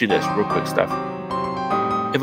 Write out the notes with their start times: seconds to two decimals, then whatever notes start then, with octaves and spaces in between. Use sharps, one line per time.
0.10 D#3 F#3 C4 D#4 G5
0.23 D6
0.29 C6
0.50 D#3 F#3 C4 D#4 D6
0.90 C3 F#3 C4 D6
1.30 C3 F#3 C4 C6
1.44 C6
1.57 G5
1.70 A2 G3 C4 D#4 D#6
1.91 D#6